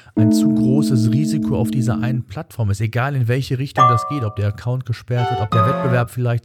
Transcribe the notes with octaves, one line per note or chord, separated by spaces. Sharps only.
A3 D#4
C#5 D#5 F#5 B5 C#6 D6
G4 A4 F#5
C3 F3 A3 C#5 D#6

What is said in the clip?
ein zu großes Risiko auf dieser einen Plattform ist. Egal in welche Richtung das geht, ob der Account gesperrt wird, ob der Wettbewerb vielleicht